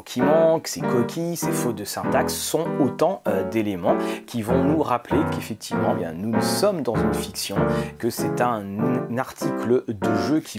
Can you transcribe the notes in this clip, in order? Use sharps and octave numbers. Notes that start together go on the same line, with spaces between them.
F#3 A3 D4 F#4
D3 G3 A#3
D#3 G3 B3 E4
E2 B2 G#3 B3 D4
D#3 G3 B3
F#3 A3 C#4
F#3 A3 C#4 E4 G4
F2 C3 F3 A3 C#4
F#2 D#3 F#3 B3
A2 F3 A#3
A#2 F#3 A3 C4
D2 D3 F3 G#3
D2 D3 F3 A#3 D4
C#3 E3 G#3
D3 F3 A3 D4 G4
G3 C4 E4
B2 F#3 A3 D4 F4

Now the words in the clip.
qui manquent, ces coquilles, ces fautes de syntaxe sont autant euh, d'éléments qui vont nous rappeler qu'effectivement, eh bien sommes dans une fiction, que c'est un, article de jeu qui